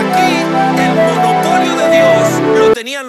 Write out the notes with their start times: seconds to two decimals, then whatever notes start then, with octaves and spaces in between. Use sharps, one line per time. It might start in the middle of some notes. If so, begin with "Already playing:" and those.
Already playing: E3 G3 C4 E4 A4
0.09 F#5
0.53 G5
0.74 F#5
0.95 E5
1.16 F#5
1.79 C3 E3 A3 D4 F#4 E5
2.44 A4